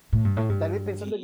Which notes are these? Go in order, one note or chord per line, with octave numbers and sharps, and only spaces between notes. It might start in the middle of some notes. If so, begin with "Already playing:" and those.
A2
G2
A2
G2